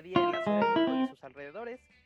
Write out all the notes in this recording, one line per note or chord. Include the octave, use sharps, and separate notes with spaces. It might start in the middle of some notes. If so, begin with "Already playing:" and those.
F4
E5
G#3
A#4
E4
C4